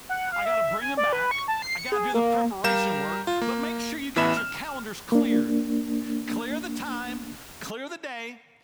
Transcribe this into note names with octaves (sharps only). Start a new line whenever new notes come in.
F#5
F5
E5
G#5
D5
B4
C#6
A5
C7
C#7
G#4
A#3
G3 A#4 F5 A#5 G6 E7
F4
A#3
A1 E3 B3 E5 B5 E7
F6
A#3 D4